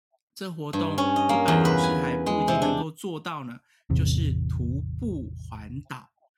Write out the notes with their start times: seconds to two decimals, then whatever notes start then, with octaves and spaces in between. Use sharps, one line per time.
0.73 G2
0.98 C#4
1.16 D#5
1.29 A#3
1.48 E2
1.65 B4
1.84 G#5
2.26 G#3
2.48 C3
2.62 D4
3.90 A1 E2 C3